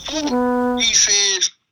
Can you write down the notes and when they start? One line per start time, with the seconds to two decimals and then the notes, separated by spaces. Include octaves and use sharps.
0.12 D#4
0.21 D4
0.30 B3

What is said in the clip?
Four, he says,